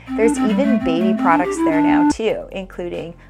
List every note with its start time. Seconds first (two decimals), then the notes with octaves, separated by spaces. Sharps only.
0.07 C4
0.20 D4
0.35 C4
0.48 G3
0.62 A3
0.79 C4
0.98 A3
1.17 C4
1.30 D4
1.43 G4
1.56 E4
1.71 D4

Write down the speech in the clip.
There's even baby products there now too, including